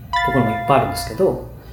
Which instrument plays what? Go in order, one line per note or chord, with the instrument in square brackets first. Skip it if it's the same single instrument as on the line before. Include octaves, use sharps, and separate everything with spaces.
[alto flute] F5 [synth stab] B5 A6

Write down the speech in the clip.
ところもいっぱいあるんですけど